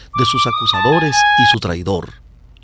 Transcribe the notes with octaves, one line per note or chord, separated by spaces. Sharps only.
D6
D6
D#6
A5
G#5
G#5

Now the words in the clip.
de sus acusadores y su traidor,